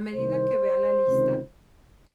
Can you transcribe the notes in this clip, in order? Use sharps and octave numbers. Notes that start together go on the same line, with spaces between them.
C2 C3 D#3 C5
C#2 C3 D#3